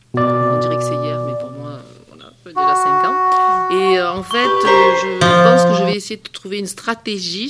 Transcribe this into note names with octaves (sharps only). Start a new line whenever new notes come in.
B2 D5
F#4
C#6
G4 B4
G4 A#4 C5 C#6 B6
F3